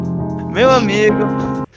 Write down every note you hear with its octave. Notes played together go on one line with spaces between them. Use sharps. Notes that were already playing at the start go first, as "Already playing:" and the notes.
Already playing: F2 C3 F3 G#3 D#4
F2 C3 F3 G#3 D#4
C#3 G#3 C4 F4 A#4
C#3 G#3 C4 F4 A#4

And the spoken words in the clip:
Meu amigo.